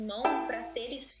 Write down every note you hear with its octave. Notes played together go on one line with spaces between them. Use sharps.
E4 G5 A5